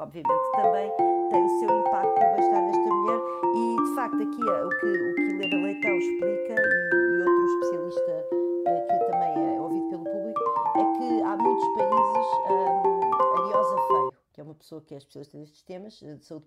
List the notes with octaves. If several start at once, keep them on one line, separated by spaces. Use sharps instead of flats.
A#5
C5 C6
G5
A4 F5
F4 G5
F4 A5
C5 A#5
G5
A4 G5
G5
F5
F4 G5
A5
F4 A5
C6
C5 D6
F4 A#5
D4 D6
D4
E6
C5 D6
A6
F4
A#6
D4 C7
F7
D4 E7
C7
F4 D7
C5
C5 A6
G6
A6
F4 G6
F4 C6
C5
C5
F4
D5 F5
F5
A#4
G5
E4
E4
D5
A#4 D6
C6
A#5
A5
E4 G5
E4
A#5
G4 A5
A#5
C5 A5
C6
A#5
C5 A5
A#5
G4 A#5
G5
G4 A5
A5
D6
C5 C6
D6
C5 C6
A#5
G4 C6